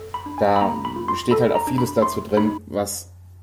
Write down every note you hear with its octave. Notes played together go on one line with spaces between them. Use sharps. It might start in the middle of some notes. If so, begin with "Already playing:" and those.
Already playing: A4
B5
D4
G#5
B5
A#3 A#5
B5
F4
C6
A4 B5
A#5
D4
B5
A3 C6
D#4 B5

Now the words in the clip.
Da steht halt auch vieles dazu drin, was